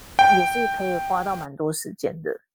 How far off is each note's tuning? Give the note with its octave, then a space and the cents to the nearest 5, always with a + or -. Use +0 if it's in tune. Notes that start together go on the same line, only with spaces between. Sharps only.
G5 +0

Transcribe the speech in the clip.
也是可以花到蛮多时间的。